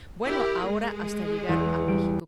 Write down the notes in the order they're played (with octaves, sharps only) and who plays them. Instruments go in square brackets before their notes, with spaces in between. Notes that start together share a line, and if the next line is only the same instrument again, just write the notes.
[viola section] E4 G4 A#4
G#3 G#4
[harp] E2
G3 D7